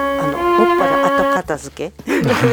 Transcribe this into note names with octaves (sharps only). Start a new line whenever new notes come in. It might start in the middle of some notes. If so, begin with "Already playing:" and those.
Already playing: C#4
F4
C#4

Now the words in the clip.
あのもっぱら後片付け？